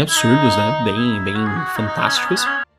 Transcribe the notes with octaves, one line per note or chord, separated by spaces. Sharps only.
E4
D#4
E4
F#4
G#4
F#4
D#4
D#4
D#4
C#4
B3
C#4
B3
C#4